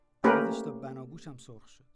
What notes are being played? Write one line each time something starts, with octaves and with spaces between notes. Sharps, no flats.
A3 A#3 C#4 G4 A#4 B4